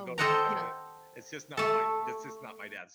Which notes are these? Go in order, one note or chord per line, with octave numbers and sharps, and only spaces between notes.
A4 C5 D#5 F#5 G5 A#5
A3 A4